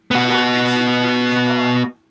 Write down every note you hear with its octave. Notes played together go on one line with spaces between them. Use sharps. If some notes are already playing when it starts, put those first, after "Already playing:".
B3 F#4